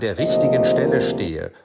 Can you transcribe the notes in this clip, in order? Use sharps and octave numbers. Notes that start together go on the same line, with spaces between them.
D2 C3 F3 A#3 D#5
A#4